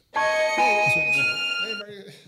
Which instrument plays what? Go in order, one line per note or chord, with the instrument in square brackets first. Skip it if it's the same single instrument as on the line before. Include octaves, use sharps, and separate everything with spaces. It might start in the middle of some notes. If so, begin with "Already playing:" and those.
[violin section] D#5 C#7 [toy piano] A5 C#6 [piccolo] G#6
[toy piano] F4 G#5 B5 [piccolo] D#7
[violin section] F6